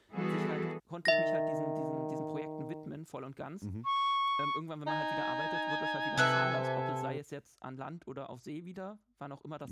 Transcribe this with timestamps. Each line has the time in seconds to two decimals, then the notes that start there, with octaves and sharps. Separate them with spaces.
0.11 E3 G3 B3 F#4 G#4 A4
1.05 D#3 E5 A#6
3.85 C#6
4.87 D#4 G#5
6.17 C3 A4 B4 E5